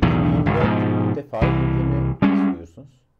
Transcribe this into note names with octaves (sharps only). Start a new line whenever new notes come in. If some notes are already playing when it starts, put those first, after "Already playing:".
B1 E2 A2 D#3
G#1 C#2 G#2
G#2 B2 F3
C2 E3
G3 G#3 C#4